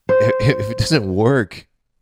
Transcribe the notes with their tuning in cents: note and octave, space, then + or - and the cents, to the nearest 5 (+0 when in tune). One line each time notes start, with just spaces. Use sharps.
C5 -10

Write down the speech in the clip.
if, it doesn't work,